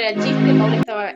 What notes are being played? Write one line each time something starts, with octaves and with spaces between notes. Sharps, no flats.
D#3 G#3 C4 D#4 F#4